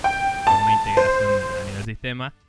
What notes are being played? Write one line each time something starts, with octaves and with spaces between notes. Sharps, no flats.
G5
A5
C5